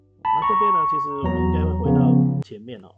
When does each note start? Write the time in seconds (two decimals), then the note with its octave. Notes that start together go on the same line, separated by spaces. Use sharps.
0.25 A5 B5
0.42 A#5 C#6
1.23 E2 F#3 A#5
1.85 C#3 F3 B3